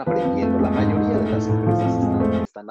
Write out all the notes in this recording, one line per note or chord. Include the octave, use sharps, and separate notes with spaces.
F3 B4
F2
A3
G#3
G#2
G#2
A3
A2
A2
F3
F2
G#3
A3 C5